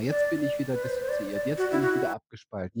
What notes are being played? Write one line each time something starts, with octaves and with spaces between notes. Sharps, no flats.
D5
B4
C5
C5
D5
D5
F#4
E4
F#4